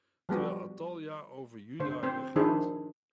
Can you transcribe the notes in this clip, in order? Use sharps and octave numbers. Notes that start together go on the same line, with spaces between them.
F3 G3 B3 F#4
D3 C5
C4 C5
D#3 F3 D4 E4 G#4 C5